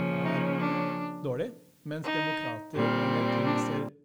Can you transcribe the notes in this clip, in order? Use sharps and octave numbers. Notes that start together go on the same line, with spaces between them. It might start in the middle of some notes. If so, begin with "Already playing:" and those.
Already playing: C#3 F3 A#3 C#4
D#4
D4
D#4
A#2 G3 C4
D4